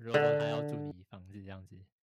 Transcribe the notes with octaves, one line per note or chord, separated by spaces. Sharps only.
D3